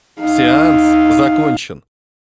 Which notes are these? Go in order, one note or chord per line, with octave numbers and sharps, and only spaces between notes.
D#4 F5